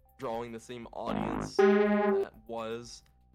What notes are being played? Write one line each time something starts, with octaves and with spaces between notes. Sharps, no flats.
G#1
G#3 G4